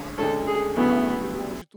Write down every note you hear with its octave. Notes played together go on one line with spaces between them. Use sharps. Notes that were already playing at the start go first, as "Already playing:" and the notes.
Already playing: D2 D3 G#3 C#4
D2 D3 G#3 C#4 A4
G#4
D2 C#3 F#3 A3 B3 E4